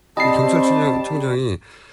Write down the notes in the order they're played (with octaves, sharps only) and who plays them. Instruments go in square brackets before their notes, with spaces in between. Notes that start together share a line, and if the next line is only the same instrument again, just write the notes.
[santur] G3 [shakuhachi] C4 [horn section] G4 A5 [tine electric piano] D#5 C7